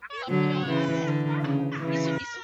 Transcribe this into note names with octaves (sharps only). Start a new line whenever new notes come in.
D3 F#3
C#3 E3
D3
C#3
C#3 E3